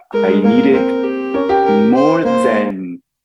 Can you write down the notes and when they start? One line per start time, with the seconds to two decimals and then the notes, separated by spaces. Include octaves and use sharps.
0.13 G#3 A#4
0.28 G#3
0.43 A#3 A#4
0.74 C4 A#4
1.03 G4
1.34 C#4 A#4
1.49 G4
1.65 A#4
1.95 C5
2.25 A#3 C5